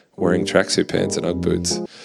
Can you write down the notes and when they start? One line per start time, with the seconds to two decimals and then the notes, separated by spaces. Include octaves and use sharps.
0.18 G2 G3 A#3 D4 G4
0.94 G2 G3 A#3 D#4 G#4
1.32 F2
1.70 F3 G#3